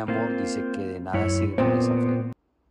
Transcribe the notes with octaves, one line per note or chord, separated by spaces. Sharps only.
A#3 C4 F4
F#2 E4 C#5
A#2 B3 C4